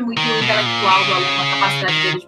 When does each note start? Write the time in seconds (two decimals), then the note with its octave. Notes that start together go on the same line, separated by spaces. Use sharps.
0.17 D#3
0.42 B2
0.66 A#2
0.91 C#3
1.88 D#3